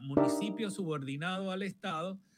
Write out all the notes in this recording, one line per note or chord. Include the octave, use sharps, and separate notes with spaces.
D4 D#4 G4 A#4 D5 E5